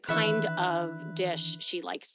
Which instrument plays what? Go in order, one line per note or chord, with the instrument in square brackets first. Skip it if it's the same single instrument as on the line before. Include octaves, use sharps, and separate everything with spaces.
[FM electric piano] D#3 E3 D4 [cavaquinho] B4 E5 C#6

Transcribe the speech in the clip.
kind of dish she likes